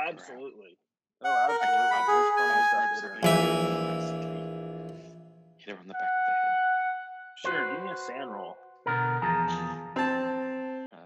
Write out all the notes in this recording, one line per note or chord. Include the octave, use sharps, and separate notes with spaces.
F#5
A#4
F#5
B5
G#4
G#5
A#1 E3 E5
F#5
F#4 B4 C5
B2 D3 B3 A#4
E2 F3 G#4 A5 A#5
C4 A5